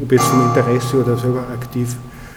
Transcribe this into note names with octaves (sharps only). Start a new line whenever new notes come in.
A1 D#2 A#2 A#3 F5 C#6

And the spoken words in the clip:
ob jetzt vom Interesse oder selber aktiv.